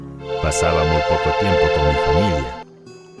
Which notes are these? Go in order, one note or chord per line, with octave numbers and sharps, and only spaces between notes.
A4 C5 F5 A5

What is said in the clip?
Pasaba muy poco tiempo con mi familia.